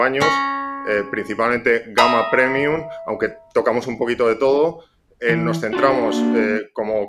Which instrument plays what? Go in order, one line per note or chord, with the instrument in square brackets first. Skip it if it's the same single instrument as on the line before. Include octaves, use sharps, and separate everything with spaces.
[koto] C#4 A#5
[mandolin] E5 A#5 B5 D#6
[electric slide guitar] E3
D4 F4 F#4
[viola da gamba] A#3